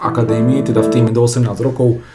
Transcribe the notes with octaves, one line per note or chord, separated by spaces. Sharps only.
E3
A3 E4 A4 D5
E3
A3 E4 A4 D5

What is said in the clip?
akadémii, teda v týme do 18 rokov,